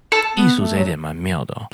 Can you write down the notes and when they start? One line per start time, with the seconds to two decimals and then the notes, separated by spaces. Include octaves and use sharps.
0.12 A4
0.36 B3
0.58 A3
0.77 F#3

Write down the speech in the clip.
艺术这一点蛮妙的哦。